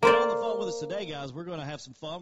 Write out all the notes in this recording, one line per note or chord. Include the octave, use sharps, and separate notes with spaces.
A#3 C5 D5